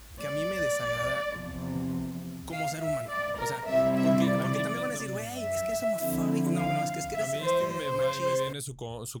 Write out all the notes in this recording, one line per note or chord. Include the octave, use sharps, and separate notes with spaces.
D5
E2 C3 F3
F5
E5
D5
A#4
C3 G3 C4 E4 E5
E5
D5
E5
D3 F3 C4 E4
F5
E5
C5
C5